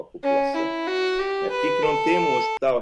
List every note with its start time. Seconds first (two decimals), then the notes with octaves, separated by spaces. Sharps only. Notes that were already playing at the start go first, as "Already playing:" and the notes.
0.24 C#4
0.56 E4
0.87 F#4
1.19 G4
1.51 B4
1.83 A4